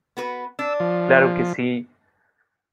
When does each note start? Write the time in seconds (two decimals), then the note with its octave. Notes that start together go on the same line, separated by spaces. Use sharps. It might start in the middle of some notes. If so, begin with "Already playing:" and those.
0.17 B3 F#4 B4
0.59 D4 E6
0.80 F3